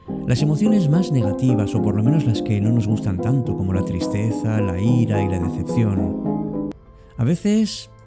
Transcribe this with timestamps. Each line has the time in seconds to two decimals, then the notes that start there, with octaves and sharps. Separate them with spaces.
0.08 D#3 G3 C4 G4
0.36 G#3 D4 F4
0.65 D#3 B3 D4 G4 C5
0.93 B3 F4 B4
1.21 C4 F4 C5
1.48 B3 D4 G4
1.77 F3 G#3 C4 F4
2.05 D3 G#3 D4 G#4
2.33 B3 D4 F4 C5
2.60 F3 C4 D#4
2.89 D#3 G#3 C4
3.16 D#3 B3 F4 B4
3.45 D#3 B3 F4 G#4
3.72 F3 G#3 C4 D#4 B4
4.01 C4 D#4 B4
4.29 B3 D4 G#4
4.56 B3 F4 B4
4.84 D#3 G3 C4 G4 B4
5.13 C4 F4 G#4 B4
5.41 D#3 B3 D#4
5.69 F3 B3 F4 G#4 B4
5.96 G#3 C4 D#4 G4
6.25 D#3 G#3 D4 G#4
6.53 D4 G4 B4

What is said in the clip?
las emociones más negativas o por lo menos las que no nos gustan tanto, como la tristeza, la ira y la decepción. A veces